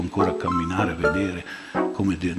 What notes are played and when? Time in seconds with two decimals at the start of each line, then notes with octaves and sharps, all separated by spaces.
0.19 A3 F#4 G#4 A4 E5
0.48 C6 E6
0.78 A2 F3 B3
1.03 D2 A4 D5 F6
1.75 F#3 C4 C#4 D#4 E4 F#4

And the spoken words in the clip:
ancora a camminare, a vedere de-